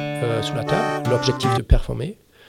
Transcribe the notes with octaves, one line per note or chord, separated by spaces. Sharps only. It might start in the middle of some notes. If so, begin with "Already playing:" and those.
Already playing: D3
D#4
F#4 A4 D#5 G5
C3 D4
A#2 G4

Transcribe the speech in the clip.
euh, sous la table, l'objectif de performer,